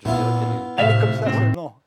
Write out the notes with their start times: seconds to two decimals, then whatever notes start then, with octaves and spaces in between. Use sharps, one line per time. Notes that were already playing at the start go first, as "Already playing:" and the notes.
0.05 A#2 B3 E4 F4
0.78 A2 C3 E5 F5
1.26 C4